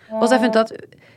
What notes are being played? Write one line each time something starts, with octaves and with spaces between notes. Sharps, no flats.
A3